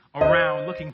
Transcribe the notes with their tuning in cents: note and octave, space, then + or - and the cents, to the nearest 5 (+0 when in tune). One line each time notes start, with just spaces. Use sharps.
C5 +0 D#5 +0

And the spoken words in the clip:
around looking